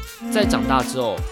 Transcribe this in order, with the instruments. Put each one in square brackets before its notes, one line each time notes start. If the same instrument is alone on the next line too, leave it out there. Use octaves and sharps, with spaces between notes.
[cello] A#3 C4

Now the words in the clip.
在长大之后，